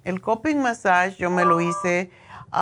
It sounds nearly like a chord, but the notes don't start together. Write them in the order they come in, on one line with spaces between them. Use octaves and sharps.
G#5 D5 D6 B5